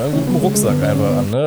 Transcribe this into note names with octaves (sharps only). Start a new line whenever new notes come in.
D2 C#3 C#4
B3
G#3
G#3
F#2 D3 B3
C#4
C#4
B3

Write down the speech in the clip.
Irgendwie mit dem Rucksack einfach an, ne?